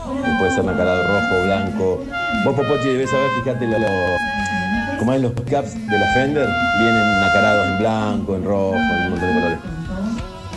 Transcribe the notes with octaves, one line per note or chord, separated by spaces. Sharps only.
G5
F5
F5
D#5
C5
G#5
G5
F5
G5
G#5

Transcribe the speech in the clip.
Puede ser nacarado rojo, blanco. Vos, Popochi, debes saber, fíjate, lo, lo- como es los caps de la Fender, vienen nacarados en blanco, en rojo, en un montón de colores.